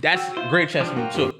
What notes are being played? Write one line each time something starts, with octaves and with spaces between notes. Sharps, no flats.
F#4 G5 E6
E4 F4 C5
F3 G3 D4
A#3 F4 F#4 G5
G2 C3 F3 G4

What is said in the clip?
That's a great chess move too.